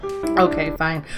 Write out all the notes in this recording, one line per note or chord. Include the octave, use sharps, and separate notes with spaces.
G4
E4
D4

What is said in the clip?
Okay, fine.